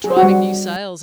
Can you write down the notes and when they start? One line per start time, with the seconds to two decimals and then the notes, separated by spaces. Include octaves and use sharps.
0.04 G#4
0.10 C5
0.17 F#4
0.23 G3